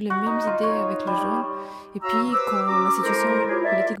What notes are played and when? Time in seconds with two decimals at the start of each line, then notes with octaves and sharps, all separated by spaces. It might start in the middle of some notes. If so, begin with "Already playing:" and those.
0.10 F#4
0.26 D#4
0.47 F4
0.63 C#5
1.07 G3
2.02 F#4 C#5 F5 A#5 E6
2.31 G4 B4 C5 D6 E6
2.66 C#4 F#4 A#5 D6
3.03 G#3 E4 A4 A#4 C5
3.49 E4 F4 G4 G#4 A#4 C#5
3.64 D5 E5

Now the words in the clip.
les mêmes idées avec les gens. Et puis, quand la situation politique